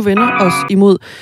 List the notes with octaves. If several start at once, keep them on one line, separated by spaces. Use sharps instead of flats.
C#3 F#3 B3 D#6
D6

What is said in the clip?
vender os imod